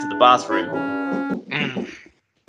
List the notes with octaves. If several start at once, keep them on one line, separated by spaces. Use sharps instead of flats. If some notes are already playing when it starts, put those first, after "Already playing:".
Already playing: D4
E2
E3 G3
F2 C#4 E4
D4
C#3 E3
C#4
G2
F3